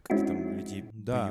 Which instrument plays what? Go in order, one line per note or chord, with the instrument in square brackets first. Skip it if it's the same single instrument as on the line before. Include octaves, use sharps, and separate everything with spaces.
[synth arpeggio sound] G#3 C4 C#4 D#4 E4 F#4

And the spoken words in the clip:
когда там людей Да,